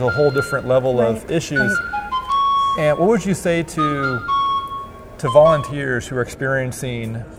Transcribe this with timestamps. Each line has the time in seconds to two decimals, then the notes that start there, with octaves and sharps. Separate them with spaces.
0.08 F6
1.56 F#6
1.74 F6
1.93 G#5
2.12 C6
2.29 C#6
3.78 D#6
4.03 F6
4.28 C#6
5.27 C6
5.45 C#6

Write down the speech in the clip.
a whole different level of issues. right. And what would you say to to volunteers who are experiencing